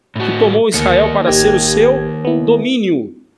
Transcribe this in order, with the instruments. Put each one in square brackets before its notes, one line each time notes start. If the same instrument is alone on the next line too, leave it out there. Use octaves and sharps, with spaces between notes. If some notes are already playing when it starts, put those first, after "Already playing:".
[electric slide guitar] A2 F#4
[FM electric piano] D2 C#7 [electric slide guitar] D#3 A#3 A#4
[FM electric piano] A1 G4 G#6
B3 E4